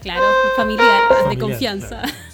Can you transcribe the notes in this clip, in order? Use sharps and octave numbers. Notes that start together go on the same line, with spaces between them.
C5
A#4
C5